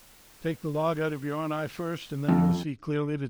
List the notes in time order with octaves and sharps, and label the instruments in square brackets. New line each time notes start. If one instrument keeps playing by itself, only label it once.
[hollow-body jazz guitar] F2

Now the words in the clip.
take the log out of your own eye first, and then you'll see clearly to